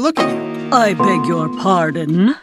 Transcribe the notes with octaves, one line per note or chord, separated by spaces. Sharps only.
D#3 A#3 C4 E4 F#4 C#5 D#5
A3 B3 F4 C6